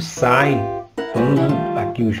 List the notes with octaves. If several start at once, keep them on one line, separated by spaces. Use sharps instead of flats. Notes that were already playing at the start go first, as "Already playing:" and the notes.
E3
F4 G4
E4 A#4 F#5
G#2 G3 C4 F#4 B4 G#5
B2 E3 F#3 C#4 E4
D#3 G3 A3 F4